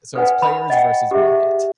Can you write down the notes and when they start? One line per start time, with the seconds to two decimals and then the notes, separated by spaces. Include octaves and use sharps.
0.15 A4 B4 D5 F#5 G#5
0.42 B5
0.70 D#5 F#5 G5
1.11 G4 G#4 E5